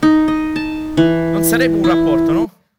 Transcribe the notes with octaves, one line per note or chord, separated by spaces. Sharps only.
D#4
D#5
A5
E3
E4